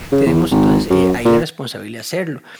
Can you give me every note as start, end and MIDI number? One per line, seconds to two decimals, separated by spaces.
0.12 0.26 49
0.26 0.44 40
0.51 0.78 32
0.90 1.11 42
1.25 1.37 46